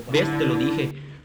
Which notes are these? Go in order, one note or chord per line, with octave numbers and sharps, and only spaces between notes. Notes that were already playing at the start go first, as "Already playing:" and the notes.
D3 E4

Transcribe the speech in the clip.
¿Ves? Te lo dije.